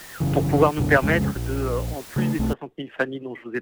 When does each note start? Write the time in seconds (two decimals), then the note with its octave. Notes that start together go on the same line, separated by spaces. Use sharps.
0.20 G#1 F#2 C#3 E3
0.78 C2 F#2 B2 D3
1.02 C2 F2 C#3 G#3
1.36 A#1
2.16 C#3 A3
2.39 B1 A3 C4